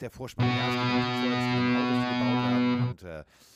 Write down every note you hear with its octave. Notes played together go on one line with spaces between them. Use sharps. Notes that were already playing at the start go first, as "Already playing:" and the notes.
B2 F#4